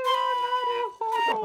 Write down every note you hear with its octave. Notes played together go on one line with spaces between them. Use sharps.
C6
B5
B5
A#5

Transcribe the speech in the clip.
なるほど。